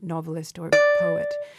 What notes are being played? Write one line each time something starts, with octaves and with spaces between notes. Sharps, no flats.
D5